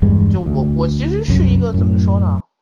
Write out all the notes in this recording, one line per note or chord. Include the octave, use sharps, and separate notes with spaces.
E2 G2 G#3
D2
C2 F#2
F#2 A2